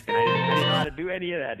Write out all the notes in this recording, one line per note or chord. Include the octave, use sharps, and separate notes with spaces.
A#4
C3 F3 C5
A4
A#4
C5
C3 F3 D5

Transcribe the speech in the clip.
and I didn't I didn't know how to do any of that.